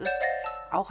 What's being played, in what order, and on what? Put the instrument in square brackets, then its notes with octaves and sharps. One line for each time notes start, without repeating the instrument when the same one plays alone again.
[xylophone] C#5 D5 F#5 G6 A6 E7
C5 D#5 F5 F#5 A6 A#6
A5 E6